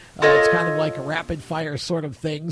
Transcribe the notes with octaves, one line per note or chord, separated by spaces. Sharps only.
F4 A4 C#5 D#5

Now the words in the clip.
Uh, it's kind of like a rapid fire sort of thing.